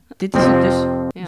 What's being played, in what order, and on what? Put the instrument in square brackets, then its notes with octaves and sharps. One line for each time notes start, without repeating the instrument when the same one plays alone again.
[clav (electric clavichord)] F2 C3 F3 C4